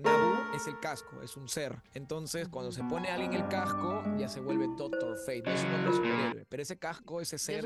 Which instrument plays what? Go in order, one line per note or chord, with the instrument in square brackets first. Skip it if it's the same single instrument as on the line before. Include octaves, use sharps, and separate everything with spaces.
[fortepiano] A3 A#4
[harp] B2
G#5
F2
G2
D4
C#6
E5
G#3
[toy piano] E4
C5
[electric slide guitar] C#3 F#3 [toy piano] D#5
[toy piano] F4 A#4
[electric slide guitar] A#2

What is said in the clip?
Nabu es el casco, es un ser. Entonces, cuando se pone alguien el casco, ya se vuelve Doctor Fate. No es un nombre de superhéroe, pero ese casco, ese Y ser.